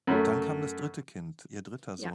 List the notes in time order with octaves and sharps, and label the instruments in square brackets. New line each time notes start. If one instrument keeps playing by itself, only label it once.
[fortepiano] F#2 A3